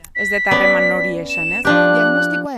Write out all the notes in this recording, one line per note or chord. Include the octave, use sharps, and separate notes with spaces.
B6
B3 C#4 D5
E7
F3 D4 G4 F#6